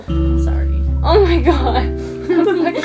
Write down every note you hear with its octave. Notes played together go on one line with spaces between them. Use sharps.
C#2 E3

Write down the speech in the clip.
I'm sorry. Oh my god.